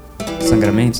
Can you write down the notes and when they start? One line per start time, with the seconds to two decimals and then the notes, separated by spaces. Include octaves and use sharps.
0.20 A3
0.27 E3 G3
0.40 G3
0.46 F#3
0.64 F#3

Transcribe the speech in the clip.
sangramentos.